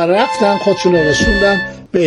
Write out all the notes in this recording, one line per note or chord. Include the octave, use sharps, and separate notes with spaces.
C5 A5
C2 C#5 A5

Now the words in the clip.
رفتن خودشون رسوندن به